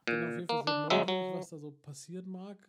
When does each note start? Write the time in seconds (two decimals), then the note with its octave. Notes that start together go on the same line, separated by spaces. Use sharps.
0.07 A#2
0.49 A#3
0.67 D4
0.90 G1 F#3 G#3 E5
1.08 F#3